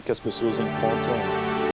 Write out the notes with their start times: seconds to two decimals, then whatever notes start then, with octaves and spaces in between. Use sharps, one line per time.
0.17 F#2 D3 A3 G4
0.46 A4
0.74 G4
1.03 F#4
1.31 G4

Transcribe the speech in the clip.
que as pessoas encontram